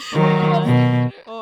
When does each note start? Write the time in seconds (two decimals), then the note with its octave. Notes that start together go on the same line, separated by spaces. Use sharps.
0.13 D#3 F#3
0.66 B2